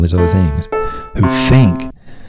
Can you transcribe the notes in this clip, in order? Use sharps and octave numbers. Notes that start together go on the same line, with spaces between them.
A3
A4
C3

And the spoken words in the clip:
these other things who think